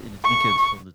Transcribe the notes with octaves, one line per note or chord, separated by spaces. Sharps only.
C#6